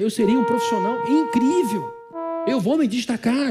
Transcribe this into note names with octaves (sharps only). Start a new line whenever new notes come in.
A#4
E4